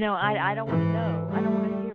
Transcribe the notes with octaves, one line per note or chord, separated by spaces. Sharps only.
C#3
G#2 E3
G3 A3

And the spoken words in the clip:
know, I I don't want to know. I don't want to hear